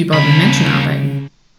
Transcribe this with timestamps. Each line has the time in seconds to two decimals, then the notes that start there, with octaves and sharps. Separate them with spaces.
0.14 D#2 C#3 B5